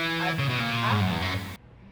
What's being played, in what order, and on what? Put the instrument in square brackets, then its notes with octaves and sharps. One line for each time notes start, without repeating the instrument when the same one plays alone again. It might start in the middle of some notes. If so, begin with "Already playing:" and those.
Already playing: [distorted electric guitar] E3
C#3
B2
A#2
G#2
F#2
E2
F#2